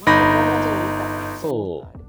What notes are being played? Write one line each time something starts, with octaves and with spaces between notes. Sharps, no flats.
G1 D#4 B5 A#6